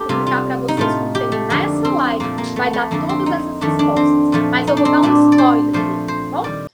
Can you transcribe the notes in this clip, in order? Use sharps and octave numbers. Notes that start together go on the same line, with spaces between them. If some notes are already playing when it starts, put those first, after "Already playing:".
Already playing: A3 G4 A4
C3 G3 F4
F4
D#4
A2 A3 F4
G4
A3
F2 D3 F3 A3 A#3
C4
A#2 F3 A3 A#3
A#3
A3
A3
F2 D3 A3 A#3
C4
D#4
F2 D#3 A3 D4
D4
C4
A#2 F3 A3
D#4
D4
C4
A#2 G3 D4
D5
C5
A#2 F3 A3 C5
C5
D#3 G3 D5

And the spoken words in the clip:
publicar para vocês quando terminar essa live vai dar todas essas respostas, mas eu vou dar um spoiler dele, tá bom?